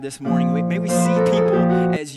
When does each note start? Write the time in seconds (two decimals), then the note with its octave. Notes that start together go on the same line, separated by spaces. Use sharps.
0.25 A#2 F3
0.88 A#2 F3 C5
0.99 C5
1.05 B4
1.16 A4 A#4
1.31 G#4
1.37 A4
1.46 G#4
1.53 A#2 F3 G4
1.70 F#4